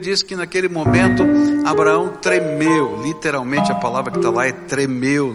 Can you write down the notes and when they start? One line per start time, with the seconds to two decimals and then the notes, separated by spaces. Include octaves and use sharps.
0.85 B1
1.04 A#6
1.20 D4
1.73 G#4
2.25 A4 A#4 D#5
2.65 A#4 A5 C6
3.57 F3 G3 F5 G#5 B5
4.13 F3 F4 G4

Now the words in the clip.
diz que naquele momento Abraão tremeu, literalmente a palavra que está lá é tremeu